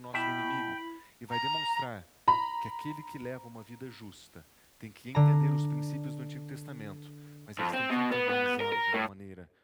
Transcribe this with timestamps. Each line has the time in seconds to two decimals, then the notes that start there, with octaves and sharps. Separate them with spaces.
0.14 B2 E4 E5 G5 B5
1.30 A#5
2.28 A#5 B5
5.15 D3 A#5
7.59 F2
7.73 C4
7.90 B2
8.11 B3
8.29 B3
8.61 A#4
8.72 A#4
8.94 A2